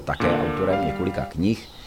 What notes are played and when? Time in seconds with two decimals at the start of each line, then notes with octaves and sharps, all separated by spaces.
0.20 A#2 D3 A#3
0.70 G3 F5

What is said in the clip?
také autorem několika knih,